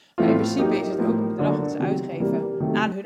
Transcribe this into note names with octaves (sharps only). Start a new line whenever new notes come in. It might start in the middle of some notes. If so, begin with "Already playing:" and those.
A2 E3 A3 C4 F4
F#3 A#3 D#4 G4
A2 F3 A#3
D3 F#3 A#3 D4 F#4
C3 D#3 F#3
C3 E3 G3 A#3
C3 D#3 F#3 A3